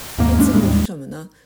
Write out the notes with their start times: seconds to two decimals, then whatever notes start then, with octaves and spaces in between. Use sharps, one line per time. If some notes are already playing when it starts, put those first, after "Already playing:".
0.18 D#2 G#2 A#3
0.39 G#3 C#4 D4
0.53 D#2 A2 G3 G#3